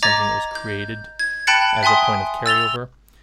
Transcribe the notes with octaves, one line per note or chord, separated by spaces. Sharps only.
D#5 A#5 D6 G#6 A6
G6
G#6
G5 A5 B5 F#6 A6 C#7
E5 G5 G#5 C6 D#6
E6 A6 F7 G7